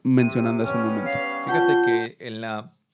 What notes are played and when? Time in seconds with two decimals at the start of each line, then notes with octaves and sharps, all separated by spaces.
0.19 C3 D#7
0.65 G2 B3 C#4 C#5 F6
1.05 F5
1.49 F4 F#5 A5 G6